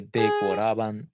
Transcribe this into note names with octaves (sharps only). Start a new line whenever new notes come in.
G#4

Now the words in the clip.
decoraban